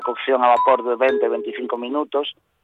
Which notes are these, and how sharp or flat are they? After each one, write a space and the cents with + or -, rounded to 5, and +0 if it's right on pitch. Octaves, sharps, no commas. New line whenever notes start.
E6 -15
B5 +15
G#4 +5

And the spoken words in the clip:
cocción a vapor de 20-25 minutos.